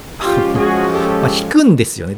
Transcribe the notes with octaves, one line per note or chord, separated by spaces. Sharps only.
F3 G#3 C#4 F4 G4
F#4 G#4
G4 A4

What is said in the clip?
あのまあ、引くんですよね。